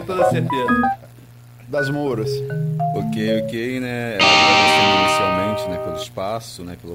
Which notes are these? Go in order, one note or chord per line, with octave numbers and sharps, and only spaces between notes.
C5 C#5 D#5 F#5
B2 E3
B5
D#2 A#3 B3 D#6 G#6
G5
F#6
C3
G#4
D#3
F5
A3
C#5
D#4 G4